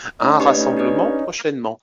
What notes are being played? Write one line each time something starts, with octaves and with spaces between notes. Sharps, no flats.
A3 C#4 D#4
D4 G4 B4 D5
A3 C#4 D#4
D4 G4 B4 D5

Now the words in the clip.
à un rassemblement prochainement.